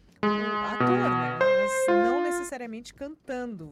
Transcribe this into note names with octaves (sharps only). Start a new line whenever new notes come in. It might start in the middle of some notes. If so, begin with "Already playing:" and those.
G#3
B2
C5
F4